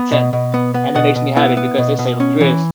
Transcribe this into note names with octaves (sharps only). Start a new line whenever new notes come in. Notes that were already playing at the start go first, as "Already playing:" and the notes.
Already playing: B3
B2
B2
B3
B3
B2 F#5
B2
B3 E4
B3
B2
B2
C#4
E3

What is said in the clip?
attend and it makes me happy because they say, Andreas,